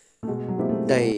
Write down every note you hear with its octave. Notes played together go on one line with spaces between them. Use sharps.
A3
B2 G#3
F#3
G#3 A#3 C4 E4 G4
A3
B2